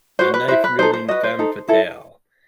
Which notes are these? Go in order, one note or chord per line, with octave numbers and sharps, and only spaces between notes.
F#4 B4 C5
B4
E4 B4 C5
B4
D#4 A4 C5
C5
F#4 B4 D#5
C5
D#4 A4
E4 A4